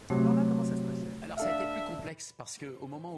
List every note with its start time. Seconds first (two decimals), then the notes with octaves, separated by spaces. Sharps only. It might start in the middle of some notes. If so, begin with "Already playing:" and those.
0.10 C3 F#3 A3
1.37 D4 A4 E5 F5